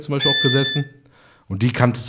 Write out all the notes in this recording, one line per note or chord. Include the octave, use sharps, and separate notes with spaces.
A6